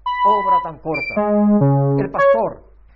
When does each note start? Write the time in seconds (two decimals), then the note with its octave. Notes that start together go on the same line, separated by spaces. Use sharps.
0.06 B5
0.94 D7
1.16 G#3
1.61 C#3
2.18 C#5